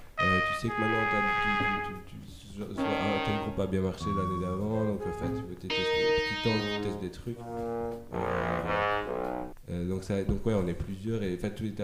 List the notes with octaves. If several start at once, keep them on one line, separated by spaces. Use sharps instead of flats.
D#5
G#4
D#3 C#4 A4
E2 C#6
C5
G#4
B1 A2 C4
D#4 A#4
G#2
A#2
A#1
G#2
B1